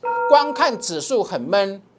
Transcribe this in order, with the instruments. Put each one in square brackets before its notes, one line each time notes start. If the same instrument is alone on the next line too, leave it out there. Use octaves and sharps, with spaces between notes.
[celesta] B4 A#5 F6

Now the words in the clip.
光看指数很闷，